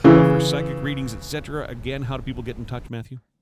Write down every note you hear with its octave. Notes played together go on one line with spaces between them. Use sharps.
C#3 E3